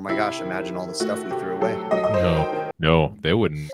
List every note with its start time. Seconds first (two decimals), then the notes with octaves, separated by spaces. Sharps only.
0.08 C3 E4
0.39 D#3
0.70 D#3
1.00 A3 F#4
1.30 C3 G4
1.61 F#3 A4
1.91 F#3 D#5
2.04 D#5
2.14 C5
2.22 D#3
2.37 G5
2.52 D#3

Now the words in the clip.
my gosh imagine all the stuff we threw away No, no, they wouldn't.